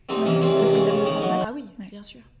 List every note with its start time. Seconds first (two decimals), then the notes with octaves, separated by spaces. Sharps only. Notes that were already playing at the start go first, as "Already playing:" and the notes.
0.09 C2 C4 D#4
0.26 E3 C#4
0.41 C2 C4
0.57 C#2
0.73 C#3
0.89 C#3
1.05 D#3
1.22 F#3